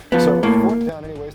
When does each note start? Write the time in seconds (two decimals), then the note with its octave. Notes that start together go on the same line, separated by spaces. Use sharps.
0.12 F3 B3
0.43 A2 A#3